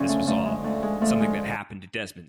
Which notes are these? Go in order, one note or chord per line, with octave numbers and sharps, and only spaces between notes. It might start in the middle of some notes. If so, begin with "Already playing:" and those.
Already playing: D2 C#3 F3 C#4
A3
D3 F3 A3
G#3
D2 A3
G#3
D3 F3 A3
G#3